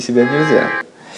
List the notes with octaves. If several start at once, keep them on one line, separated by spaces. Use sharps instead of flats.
C4 E4 G4 G#4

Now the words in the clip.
себя нельзя